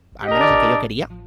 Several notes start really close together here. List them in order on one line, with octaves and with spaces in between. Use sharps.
G4 D#5 A#4 D4 D5